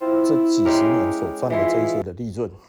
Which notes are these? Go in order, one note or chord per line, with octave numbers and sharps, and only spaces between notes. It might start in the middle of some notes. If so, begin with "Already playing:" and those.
Already playing: C4 E4 F4 C5
G#3 C#4 G4 A#4
E3 G#3 E4 F4